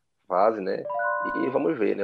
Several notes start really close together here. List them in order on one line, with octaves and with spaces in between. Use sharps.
D5 B5 F5 F#6 C6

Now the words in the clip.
fase, né? E vamos ver, né?